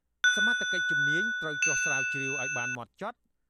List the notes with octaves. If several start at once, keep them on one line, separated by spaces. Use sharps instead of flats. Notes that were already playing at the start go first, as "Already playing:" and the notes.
F#6
E7